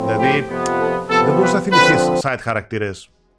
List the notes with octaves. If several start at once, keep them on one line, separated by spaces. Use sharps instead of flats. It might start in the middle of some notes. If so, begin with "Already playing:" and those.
Already playing: A2 F3 C4
G4
F2 C3 F3 B3
A4
C3 F3 B3 A4
B4
D3 F3 C4 B4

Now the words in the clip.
Δηλαδή, δεν μπορείς να θυμηθείς side χαρακτήρες